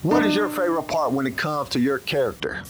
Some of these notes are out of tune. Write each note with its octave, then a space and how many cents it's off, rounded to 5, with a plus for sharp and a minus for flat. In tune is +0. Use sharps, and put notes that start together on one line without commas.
D4 +35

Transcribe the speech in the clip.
What is your favorite part when it comes to your character?